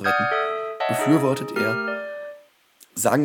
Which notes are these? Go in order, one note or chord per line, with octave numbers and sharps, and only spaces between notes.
D5 F#5 D#6 F6 G6 G#6
A4 E5 D#6
C#5 D#5 E5 F#5 A5
D#4 G#4
A3 G4 A#4 F6
D5